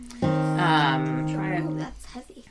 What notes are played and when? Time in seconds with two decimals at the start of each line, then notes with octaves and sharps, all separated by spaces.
0.22 D#3 C4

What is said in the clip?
Um, Try it. Ooh, that's heavy.